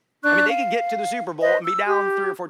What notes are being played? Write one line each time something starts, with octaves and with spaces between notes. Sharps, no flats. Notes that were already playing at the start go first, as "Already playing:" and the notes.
D4 D5 C#6 F#6
F5
B4 C5 D#5
E6
G4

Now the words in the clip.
I mean, they could get to the Super Bowl and be down three or four